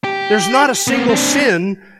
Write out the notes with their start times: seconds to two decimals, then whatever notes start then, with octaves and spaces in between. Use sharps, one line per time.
0.04 G4
0.87 A#3 B3
1.09 C4 D4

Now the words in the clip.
There's not a single sin